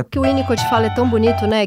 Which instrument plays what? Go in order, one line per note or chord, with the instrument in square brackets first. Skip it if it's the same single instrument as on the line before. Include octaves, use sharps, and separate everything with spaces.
[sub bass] E2
[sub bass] F#2 [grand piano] E5 G5
[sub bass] A2 [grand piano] F#5 A5
[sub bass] G2
F#2
[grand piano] E5 G5